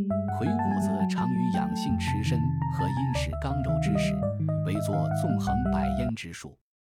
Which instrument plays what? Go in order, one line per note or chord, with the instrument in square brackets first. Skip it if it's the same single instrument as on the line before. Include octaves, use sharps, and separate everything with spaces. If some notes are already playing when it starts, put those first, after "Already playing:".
Already playing: [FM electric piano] G3 G#3
G2 E5
G2 F#5
A#3 G#5
A5
G3
G#5
G3
F#3 A5
F#3 A5
F#3
A3 G5
A3
F2
C3 A5
D#3
C3
C3 A#5
C3 A5
C3 G#5
D2 D5
D2 E5
C3 F5
D#3 E5
G3
D#5
G3
G#2 D5
D#3
D#5
G#2
G#2 E5
D#3 F5
G#2 F#5
G3 F5
C2 F#5
G3 E5
C2 F5